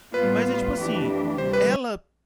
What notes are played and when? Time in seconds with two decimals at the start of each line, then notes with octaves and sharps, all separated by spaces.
0.14 A2 G3 B3 F4 B4
0.76 F2 E3 A3 D4 G4
1.38 D2 C3 E3 G3 C5
1.53 B4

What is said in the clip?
Mas é tipo assim, ela